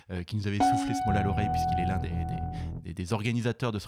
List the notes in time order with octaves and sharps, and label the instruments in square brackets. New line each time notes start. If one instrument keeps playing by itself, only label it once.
[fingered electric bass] C#4 [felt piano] F#5
[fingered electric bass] D#1 E2 B2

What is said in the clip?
qui nous avait soufflé ce mot-là à l'oreille puisqu'il est l'un des, organisateurs de ce